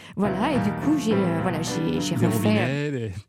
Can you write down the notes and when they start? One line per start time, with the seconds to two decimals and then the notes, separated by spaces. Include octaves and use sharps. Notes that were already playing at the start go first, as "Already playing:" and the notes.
0.24 C#2 C#3 F#3 B3 E4
0.53 E2 B2 G3 A#3 D#4
0.82 D3 F3 A3
1.11 A2 E3 G3 C4
1.39 C#2 B2 F#3
1.67 D3 G3 B3 D4
1.97 G2 D3 F#3
2.24 G2 D#3 F#3 A3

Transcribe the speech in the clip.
voilà, et du coup, j'ai euh, voilà, j'ai j'ai refait. robinets, euh, des-